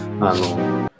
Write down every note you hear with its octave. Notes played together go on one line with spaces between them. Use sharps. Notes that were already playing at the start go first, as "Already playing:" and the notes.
Already playing: G#2 F3 G#3
A#2 F#3 B3 D#4 G4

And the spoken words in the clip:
あの、